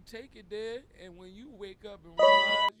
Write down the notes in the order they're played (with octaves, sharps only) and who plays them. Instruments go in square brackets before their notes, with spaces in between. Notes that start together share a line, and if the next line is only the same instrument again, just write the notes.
[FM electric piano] C#5 D#5 [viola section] B5